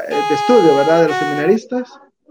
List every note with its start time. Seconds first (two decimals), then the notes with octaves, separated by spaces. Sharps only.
0.11 G#4
1.08 F#4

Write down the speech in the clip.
de, estudio, ¿verdad? De los seminaristas.